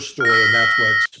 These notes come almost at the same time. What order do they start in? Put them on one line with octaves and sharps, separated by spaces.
F6 A#6 E6 B6